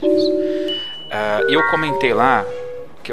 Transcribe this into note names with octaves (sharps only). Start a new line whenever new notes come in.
D#4 E4 F#4 D5
F#7
G4 A#4 F#6
A#5 C#6 F6 G6 A#6 B6
G4 C#5 A#5
B4